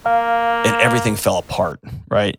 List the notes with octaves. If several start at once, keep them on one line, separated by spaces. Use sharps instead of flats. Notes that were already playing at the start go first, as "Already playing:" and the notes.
A#3 F5